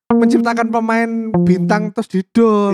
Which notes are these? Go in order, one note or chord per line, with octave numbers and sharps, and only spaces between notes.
A#3
F3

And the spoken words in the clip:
menciptakan pemain bintang terus didol.